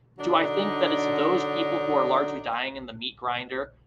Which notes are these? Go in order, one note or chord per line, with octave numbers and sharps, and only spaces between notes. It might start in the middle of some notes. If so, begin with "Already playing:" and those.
D3 F#3 D4 D#4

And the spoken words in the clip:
Do i think that it's those people who are largely dying in the meat grinder